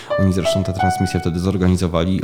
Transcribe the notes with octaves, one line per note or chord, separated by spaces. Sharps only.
D5
E5
F#5